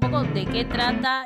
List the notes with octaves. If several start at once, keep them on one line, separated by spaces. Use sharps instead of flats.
B2
D3 E3 G#3
E1 C4
A1 G2
A3 B3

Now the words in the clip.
poco de qué trata